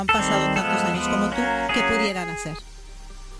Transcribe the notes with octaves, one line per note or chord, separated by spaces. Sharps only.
A4
D#3 G3 C4
F3 G#3 B3 A4
F3 G#3 B3
F#3 A#3 C#4
F#3 A#3 C#4 G#4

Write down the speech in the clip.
han pasado tantos años como tú, qué pudieran hacer?